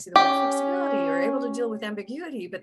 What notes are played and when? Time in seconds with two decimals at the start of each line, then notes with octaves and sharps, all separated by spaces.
0.16 C#4 G4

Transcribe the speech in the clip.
see the word flexibility or able to deal with ambiguity, but